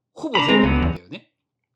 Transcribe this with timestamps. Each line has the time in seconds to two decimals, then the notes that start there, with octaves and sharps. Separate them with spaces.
0.35 D4 A#5 B5
0.49 G#3 C4 A#5
0.63 C#2 D3 F#3 B3
0.82 E2